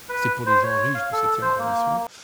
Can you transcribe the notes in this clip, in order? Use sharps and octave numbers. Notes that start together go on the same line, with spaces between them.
B4
C5
C#5
F5
A4
C5
A#3